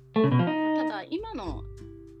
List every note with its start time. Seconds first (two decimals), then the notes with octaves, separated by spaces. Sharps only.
0.16 A3
0.24 C#3
0.32 B2
0.39 F3
0.47 D#4